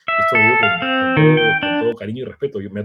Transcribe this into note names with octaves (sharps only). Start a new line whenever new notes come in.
E5
A4
F5
C4
D#3
G5
D4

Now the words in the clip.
y esto lo digo con, con, todo, con todo cariño y respeto, yo me ha